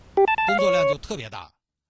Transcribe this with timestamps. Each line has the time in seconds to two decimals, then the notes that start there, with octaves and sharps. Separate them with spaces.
0.17 G4
0.28 A5
0.38 A5
0.48 F5
0.59 C#5